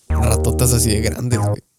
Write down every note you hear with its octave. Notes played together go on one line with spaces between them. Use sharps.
D#2
G#2